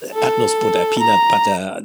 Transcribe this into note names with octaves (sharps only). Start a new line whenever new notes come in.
A4
A#5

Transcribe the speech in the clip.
Erdnussbutter, Peanut Butter.